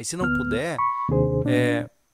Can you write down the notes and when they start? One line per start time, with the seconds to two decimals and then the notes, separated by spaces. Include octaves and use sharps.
0.21 D2 B3 F6
0.78 B5 C#6
1.09 D#2 C3 D4 G#4 C5
1.45 A#2 D4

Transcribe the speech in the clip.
E se não puder, é,